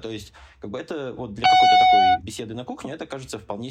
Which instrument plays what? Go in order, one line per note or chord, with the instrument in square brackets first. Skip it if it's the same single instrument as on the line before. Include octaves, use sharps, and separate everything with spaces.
[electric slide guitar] F#5